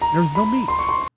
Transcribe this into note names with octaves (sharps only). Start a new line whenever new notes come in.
A#5
B5
C6
C#6
C6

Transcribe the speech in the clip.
There was no meat.